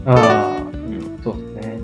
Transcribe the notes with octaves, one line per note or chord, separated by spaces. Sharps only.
A4
D5
F#4